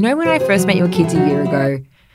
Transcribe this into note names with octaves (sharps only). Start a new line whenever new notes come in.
C3 G#4 C5
C3 G#4 C5
F#3
F#3
F#3 G#4
A4
C3 E4 G#4
F#3 D#4 F#4
F#3 E4
G#3 E4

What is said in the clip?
know, when I first met your kids a year ago,